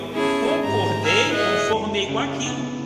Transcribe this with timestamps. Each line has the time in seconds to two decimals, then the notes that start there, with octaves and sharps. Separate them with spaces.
0.13 C#4 E4 G#4 C#5 A5
0.63 G#2 G4 A#5
1.04 G#5 A#5 E6 F6
1.33 G#4 D#5 E5 F#5